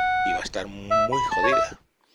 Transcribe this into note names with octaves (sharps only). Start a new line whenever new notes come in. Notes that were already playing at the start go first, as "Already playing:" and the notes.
Already playing: F#5
E5
B5
A5
C#5
E5